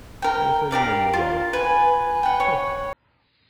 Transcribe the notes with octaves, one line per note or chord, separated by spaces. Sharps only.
A#4 G5
G4 A#4 D5 F5
F4
B4 G#5
F#5 G5
C#5